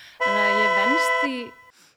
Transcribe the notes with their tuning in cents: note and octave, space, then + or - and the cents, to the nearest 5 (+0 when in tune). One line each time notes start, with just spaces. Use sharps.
B4 +40 E5 +10 B5 +5